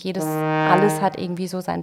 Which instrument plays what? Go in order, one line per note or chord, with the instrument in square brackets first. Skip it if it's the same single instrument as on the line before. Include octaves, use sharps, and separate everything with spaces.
[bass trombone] D#3